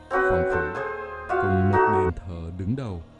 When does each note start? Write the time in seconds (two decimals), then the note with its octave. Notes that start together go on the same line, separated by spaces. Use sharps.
0.11 C4 C#4 F#4 B4
0.50 A4 C5 G5
0.75 G#4 C5 G#5
1.29 F4 F#4 E5 F5
1.73 D#4 F#4 A4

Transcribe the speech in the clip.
phong phú cùng một đền thờ đứng đầu